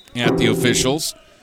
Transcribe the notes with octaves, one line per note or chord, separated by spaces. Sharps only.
C#3 E3 C4 E4 F#4 G4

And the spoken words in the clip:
at the officials.